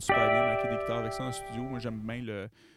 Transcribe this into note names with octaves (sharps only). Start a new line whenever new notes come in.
G4 D5 E5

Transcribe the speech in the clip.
super bien, maquer des guitares avec ça en studio. Moi, j'aime bien le.